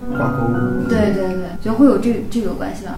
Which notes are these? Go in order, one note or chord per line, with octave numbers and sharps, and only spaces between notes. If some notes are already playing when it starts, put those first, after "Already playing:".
Already playing: B3
C#3 F6
D#6
B3
F#3 F#6
C#4
F6
F#3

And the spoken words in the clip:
挂钩是吗？对对对，就会有这这个关系吧。